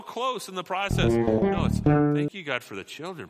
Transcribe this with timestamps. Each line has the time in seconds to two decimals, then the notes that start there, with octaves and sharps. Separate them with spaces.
0.91 E1
1.03 A#2
1.27 A2
1.42 G3
1.57 D1
1.86 D3